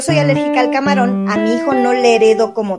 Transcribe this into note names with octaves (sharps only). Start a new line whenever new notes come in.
D3
D4
G3
E4
G4